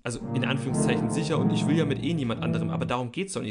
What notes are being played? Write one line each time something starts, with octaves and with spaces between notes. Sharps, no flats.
A#2 C#3 G3 A#3
C2 D3 D#3 F3 A3 C4
A#2 D#3 E3 F#3 G#3 A3
A#1
G2 E3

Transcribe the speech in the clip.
Also in Anführungszeichen sicher und ich will ja mit eh niemand anderem. Aber darum geht's doch nicht.